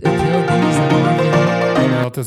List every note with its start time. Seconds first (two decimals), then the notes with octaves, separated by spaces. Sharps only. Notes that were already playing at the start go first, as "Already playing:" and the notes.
0.05 A#2 F3 G4
0.19 G4
0.33 G4
0.48 A#2 F3 F4
0.62 D#4
0.76 D#4
0.90 F3 D#4
0.94 A#2
1.05 F4
1.18 C5
1.33 A#2 F3 D5
1.47 D5
1.61 D5
1.75 C3 D#3 D#5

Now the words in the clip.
het hele ding is dat Marvin... Wel nog altijd